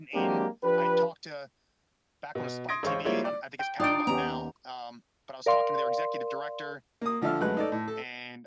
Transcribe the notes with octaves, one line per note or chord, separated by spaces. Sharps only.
F#3 G#3 A#3 C4 D4 G4
F3 D4 G4 B4
B2
C6 D#6 G#6 A#6 D7
A1 G#3 C5 C#5 F5 C#6
F3 G3 G#3 A#3 E4 C#5
D5
G5
D4 D#4 F4 D5 G5 D#6 D7
D#2 B3 C#4 G4 A#5
A#4 D5 F5 C6
A#3 D#6
D3 F3 D4 A4 E5 F6
F#2 G#3 A3 B4 F#6
D#4 A4 D5
A2
A4